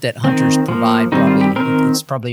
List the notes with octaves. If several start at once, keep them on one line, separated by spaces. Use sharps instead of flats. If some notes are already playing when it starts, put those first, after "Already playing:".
D#3 C4
F3 A#3
D#3 G3 C4 D#4
F4
G4
D#3 C4 A#4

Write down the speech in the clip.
that hunters provide probably it, it's probably